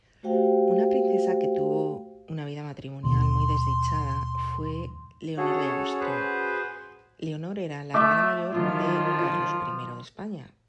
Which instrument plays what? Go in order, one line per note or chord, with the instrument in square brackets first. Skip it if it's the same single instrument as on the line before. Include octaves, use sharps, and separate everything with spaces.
[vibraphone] A3 F#4 G4 C5 F5 G5
[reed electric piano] D#2 B2 [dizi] C6
[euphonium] C#4 [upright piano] F#4 [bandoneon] G#4 A4 C#5
[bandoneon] G#4 B4 C5
[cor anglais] A3 [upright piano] E5 D6
[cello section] D#3 F#3 F4 [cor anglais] F3